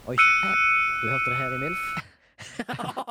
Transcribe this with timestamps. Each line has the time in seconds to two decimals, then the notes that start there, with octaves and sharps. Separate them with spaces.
0.18 E6 F#6 C#7 D#7